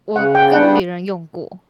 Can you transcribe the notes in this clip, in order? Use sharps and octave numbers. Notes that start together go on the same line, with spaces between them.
C#3 F#5
G5
G3 B3 D4 F#5